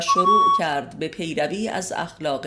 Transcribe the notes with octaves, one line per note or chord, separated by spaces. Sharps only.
C#6
D6
C#6